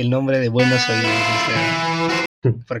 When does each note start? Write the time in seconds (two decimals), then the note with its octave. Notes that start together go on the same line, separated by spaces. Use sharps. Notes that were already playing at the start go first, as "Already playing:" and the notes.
0.59 B3
1.04 E4 F4
1.56 E3
2.09 F#4 C5